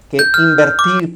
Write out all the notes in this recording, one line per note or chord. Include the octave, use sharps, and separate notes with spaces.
G6
F6
D6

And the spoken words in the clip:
que invertir